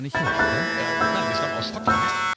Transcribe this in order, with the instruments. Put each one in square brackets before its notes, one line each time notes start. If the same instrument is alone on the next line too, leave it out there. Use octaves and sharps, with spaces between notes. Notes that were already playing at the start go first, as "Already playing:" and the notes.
[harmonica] E4 [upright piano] A6
[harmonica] F#4
[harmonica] E3 E4 [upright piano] G6
[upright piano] F#6 A6
E6 G6
[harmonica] F#3 F#4 [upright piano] E6 G6